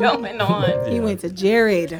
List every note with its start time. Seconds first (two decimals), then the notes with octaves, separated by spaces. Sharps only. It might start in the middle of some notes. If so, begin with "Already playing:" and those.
Already playing: A#4
0.63 C5
0.69 D5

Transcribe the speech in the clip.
going on. He Yeah. went to Jared.